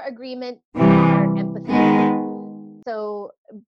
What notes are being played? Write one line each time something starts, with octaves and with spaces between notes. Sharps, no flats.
C3 E3 G3
D#3 G#3 B3